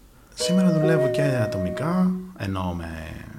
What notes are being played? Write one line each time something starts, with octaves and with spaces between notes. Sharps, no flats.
B4 D#5 F#7
F#4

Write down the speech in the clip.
Σήμερα δουλεύω και ατομικά, ενώ με